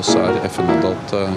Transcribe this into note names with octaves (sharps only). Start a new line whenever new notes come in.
A#2 A#3 E4 G#4
F#4 A#4
F#4
A#2 A#3 E4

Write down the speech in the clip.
oss er FN-mandat